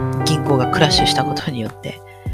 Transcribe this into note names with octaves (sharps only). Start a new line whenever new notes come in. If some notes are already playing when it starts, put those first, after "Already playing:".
Already playing: C3
D#3 G4
D#3 G4
F#5
F#3
F#5
D3 G5
G5
D3